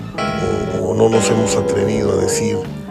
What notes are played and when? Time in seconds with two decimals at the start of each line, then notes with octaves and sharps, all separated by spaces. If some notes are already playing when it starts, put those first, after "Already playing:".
0.18 C#2 D#3 E4
0.67 F#2
1.12 C#2 G3 G#3 B4
2.17 A#4